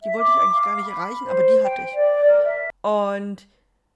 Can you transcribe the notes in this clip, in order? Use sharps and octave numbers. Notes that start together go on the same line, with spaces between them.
E5
D6
F5
B5
C5
G5
D5
A#4
E5